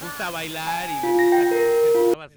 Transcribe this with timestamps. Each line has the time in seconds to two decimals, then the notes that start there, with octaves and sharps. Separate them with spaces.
0.67 G#5
1.03 F4
1.19 A#6
1.32 G5
1.51 A#4
1.95 F4